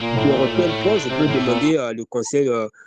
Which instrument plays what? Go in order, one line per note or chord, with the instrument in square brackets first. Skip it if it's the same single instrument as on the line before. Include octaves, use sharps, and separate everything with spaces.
[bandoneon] A#2 [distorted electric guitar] A#3
[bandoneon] A2 [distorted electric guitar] C4
[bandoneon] A#2
[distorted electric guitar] A3
[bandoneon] A2 [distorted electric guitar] G3
[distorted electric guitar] A3
C4
D4
[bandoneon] C3 [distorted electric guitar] C4
[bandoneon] A2 [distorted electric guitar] A#3
[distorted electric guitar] A3
[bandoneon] A#2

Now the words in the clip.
Sur tel point, je peux demander le conseil